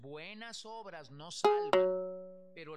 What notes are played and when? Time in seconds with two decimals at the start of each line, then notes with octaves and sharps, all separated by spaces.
1.44 G#4
1.73 F#3